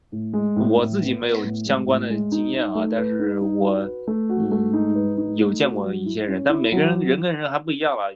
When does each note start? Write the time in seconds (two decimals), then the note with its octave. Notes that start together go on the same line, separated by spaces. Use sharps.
0.12 A2
0.33 G#3
0.56 A2
0.78 A2
1.01 B3
1.22 B3
1.43 A2
1.66 G#3
1.88 A2
2.10 G#3
2.32 D#4
2.54 D#4
2.75 A3
2.98 B4
3.20 D#4
3.42 D#4
3.64 F#4
3.85 B4
4.08 A3
4.29 F#4
4.51 A3
4.73 D#4
4.95 B4
5.18 D#4
5.39 A3
5.61 F#4
5.84 F#3
6.06 E4
6.28 C#4
6.49 E4
6.72 F#3
6.94 F#3